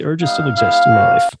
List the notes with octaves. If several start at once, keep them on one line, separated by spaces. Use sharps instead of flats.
G3 B3 D#4 F5
G#3 B3 E4 F5
G3 A#3 C#4 F#4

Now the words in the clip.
urges still exist in my life.